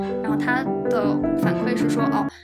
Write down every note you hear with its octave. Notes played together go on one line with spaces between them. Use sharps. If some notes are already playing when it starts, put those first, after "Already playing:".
Already playing: G3
B3
D3
E4
G3
B3
D3
E4
F3
A3
D3
C#4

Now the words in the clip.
然后他的反馈是说，哦，